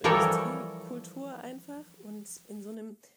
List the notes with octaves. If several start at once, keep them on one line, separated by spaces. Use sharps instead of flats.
E3 F3 G3 A4 A#4 C#5